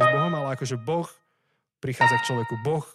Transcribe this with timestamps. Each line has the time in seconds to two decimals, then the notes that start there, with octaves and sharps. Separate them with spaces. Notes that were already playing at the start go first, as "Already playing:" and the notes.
0.01 D#5
2.01 A#5